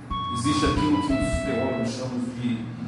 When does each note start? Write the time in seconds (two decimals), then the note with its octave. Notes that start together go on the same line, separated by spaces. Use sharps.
0.10 F#2 C#6
0.44 C#6
0.65 E2
0.76 F#2 B5
0.92 B5
1.09 G#2 E5
1.21 F#2
1.33 E2
1.44 F#2